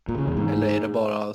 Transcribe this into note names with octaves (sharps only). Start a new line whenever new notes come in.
A#2
C#3
E2
G#2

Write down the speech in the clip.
Eller är det bara,